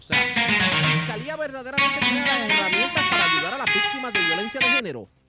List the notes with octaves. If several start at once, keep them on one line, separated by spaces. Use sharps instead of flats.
B3
A#3
G#3
F#3
D#3
D#3
C#4
B3
C#4
D#4
F4
F#4
F4
F#4
G#4
G#4
F4